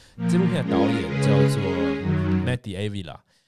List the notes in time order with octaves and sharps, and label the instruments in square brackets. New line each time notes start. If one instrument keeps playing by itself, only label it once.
[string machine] A#2 F3 A#3
G#3 C#4 F4 A#4
C#3 G#3 C#4 G#4 B4
G#3 C#4 G#4
F#2 D#3 F#3